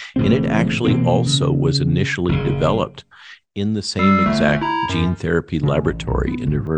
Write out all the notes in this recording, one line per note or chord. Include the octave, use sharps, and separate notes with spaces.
E1 A2 C#3 C4
B2 E3 A#3 C4
C#3
F#1 C#3
G3 E6 C7
G1 A3
E4 A#5
F#2
C#3
A1
B1
B3
G#1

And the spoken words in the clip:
And it mm-hmm. actually also was initially developed in the same exact gene therapy laboratory, in